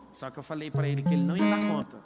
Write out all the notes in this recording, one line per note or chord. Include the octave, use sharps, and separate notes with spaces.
C#3
F3
G#3 D#4